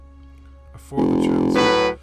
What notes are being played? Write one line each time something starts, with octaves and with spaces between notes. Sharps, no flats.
F1
A2 F#3 B4